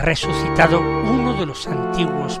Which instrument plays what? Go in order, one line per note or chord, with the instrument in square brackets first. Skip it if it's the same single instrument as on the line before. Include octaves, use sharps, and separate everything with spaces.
[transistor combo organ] D2 G4 C#6 [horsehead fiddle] E4 A#4
[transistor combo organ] F3 A3 [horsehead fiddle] F#4